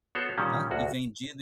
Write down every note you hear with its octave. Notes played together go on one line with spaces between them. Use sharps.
B3 F#4 A4 C5 C#5
A#2 D#3 G3 C#4
D2 F#4